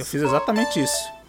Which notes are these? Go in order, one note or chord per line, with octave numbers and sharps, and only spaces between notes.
C#5 A#5 C6
D5 A5
E5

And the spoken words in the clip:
Eu fiz exatamente isso.